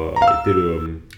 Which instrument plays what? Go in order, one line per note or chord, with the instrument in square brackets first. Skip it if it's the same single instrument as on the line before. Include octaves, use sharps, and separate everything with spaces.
[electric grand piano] A#5
F5
E6